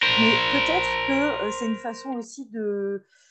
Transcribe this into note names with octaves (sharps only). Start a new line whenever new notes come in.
A#4 C5